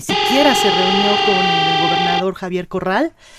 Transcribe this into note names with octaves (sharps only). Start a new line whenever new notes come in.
G4 G#4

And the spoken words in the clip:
siquiera se reunió con el gobernador Javier Corral.